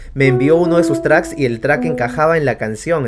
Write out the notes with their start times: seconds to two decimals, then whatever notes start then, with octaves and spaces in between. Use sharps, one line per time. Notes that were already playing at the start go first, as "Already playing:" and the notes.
0.25 F#4
0.63 E4
1.76 B3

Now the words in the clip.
me envió uno de sus tracks y el track encajaba en la canción.